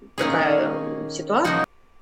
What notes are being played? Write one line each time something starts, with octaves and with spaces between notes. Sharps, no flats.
D#3 A#3 C#4 G#4
C#3 F3 A#3 D#4 F#4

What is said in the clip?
такая ситуация,